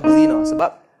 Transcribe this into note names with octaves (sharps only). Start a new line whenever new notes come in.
D#4